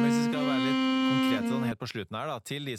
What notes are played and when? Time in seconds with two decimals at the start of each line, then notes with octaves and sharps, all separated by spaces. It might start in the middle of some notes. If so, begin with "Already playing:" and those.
Already playing: A#3
0.39 C4
1.41 A#3